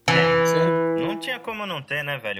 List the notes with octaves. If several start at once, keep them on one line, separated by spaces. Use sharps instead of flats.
E3